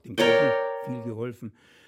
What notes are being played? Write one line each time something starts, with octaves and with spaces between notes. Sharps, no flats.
A#4 C#5 D5 G5